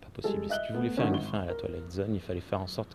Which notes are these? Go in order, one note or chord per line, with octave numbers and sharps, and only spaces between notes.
G3 G#3 G#4 A4
D#5 E5 F#6 F#7 G7
A3 B3
D3 D#3 F#3 C#4
G#1 G7
A#4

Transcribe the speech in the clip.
pas possible. Si tu voulais faire une fin à la Twilight Zone, il fallait faire en sorte